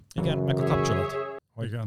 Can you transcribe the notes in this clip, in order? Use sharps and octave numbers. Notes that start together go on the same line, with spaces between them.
F#2 C#3 E3 F#3
G#4 C#5 E5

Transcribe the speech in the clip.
Igen, meg a kapcsolat. Hogy Igen.